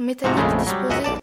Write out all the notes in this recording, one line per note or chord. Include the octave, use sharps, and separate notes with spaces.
G#2 C3 F3 F#4 A#5
A#1 F2 C#3 G#3 A3
F#3 G3
C#2 F#2 D#5 E5 F#5
B1 D5 A5